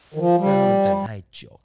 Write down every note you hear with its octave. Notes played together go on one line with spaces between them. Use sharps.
D#3
F3
G3